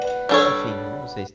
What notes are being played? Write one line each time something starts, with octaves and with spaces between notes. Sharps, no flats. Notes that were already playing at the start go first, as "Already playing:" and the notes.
Already playing: B4 D5 F#5
G3 D4 A4 C#5